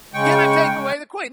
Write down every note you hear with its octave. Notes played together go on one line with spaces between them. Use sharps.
C#3 G#3 G5 C#6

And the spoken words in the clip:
Can I take away the queen?